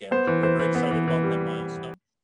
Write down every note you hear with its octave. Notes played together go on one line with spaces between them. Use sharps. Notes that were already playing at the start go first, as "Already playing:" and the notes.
B3 C5
E3
E3 C5
E3
B3
E3
E3
G3